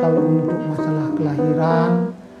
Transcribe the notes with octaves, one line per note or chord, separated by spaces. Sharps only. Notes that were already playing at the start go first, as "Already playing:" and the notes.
Already playing: B3
D#3
D#4
D#4
G2
B3
A#3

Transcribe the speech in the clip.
kalau untuk masalah kelahiran,